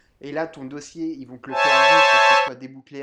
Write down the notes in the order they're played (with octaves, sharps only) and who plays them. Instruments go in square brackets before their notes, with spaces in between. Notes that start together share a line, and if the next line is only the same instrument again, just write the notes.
[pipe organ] C5 C#5 E5 G#5 A5